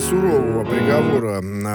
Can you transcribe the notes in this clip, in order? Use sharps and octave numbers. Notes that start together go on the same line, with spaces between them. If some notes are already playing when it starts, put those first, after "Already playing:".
Already playing: D#2 C#3 F#3
A2
G2 A#2 D#3 G#3 B3